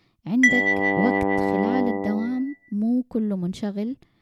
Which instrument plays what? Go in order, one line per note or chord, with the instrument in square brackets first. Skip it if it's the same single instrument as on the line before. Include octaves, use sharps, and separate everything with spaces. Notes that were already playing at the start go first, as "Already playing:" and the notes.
[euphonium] G2 [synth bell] B6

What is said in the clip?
عندك وقت خلال الدوام مو كله منشغل